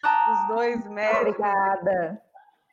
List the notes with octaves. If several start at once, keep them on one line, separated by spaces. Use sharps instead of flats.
G5 A5 A#5 D6 D#6 F#6